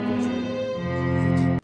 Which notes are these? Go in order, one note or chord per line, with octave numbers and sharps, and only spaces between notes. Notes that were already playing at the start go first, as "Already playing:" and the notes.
Already playing: A2 G#3 B3
C5
F2 C3 F3